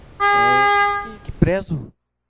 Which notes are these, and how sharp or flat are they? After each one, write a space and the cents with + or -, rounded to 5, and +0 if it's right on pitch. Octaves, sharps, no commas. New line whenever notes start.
G#4 -35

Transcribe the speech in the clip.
é, que, que prezo